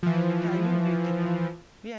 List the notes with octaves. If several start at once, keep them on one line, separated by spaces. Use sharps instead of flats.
E3 F3